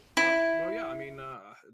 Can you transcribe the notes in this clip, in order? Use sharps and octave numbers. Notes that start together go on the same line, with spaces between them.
E4